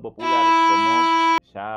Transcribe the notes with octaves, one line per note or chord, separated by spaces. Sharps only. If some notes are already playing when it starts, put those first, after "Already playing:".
E4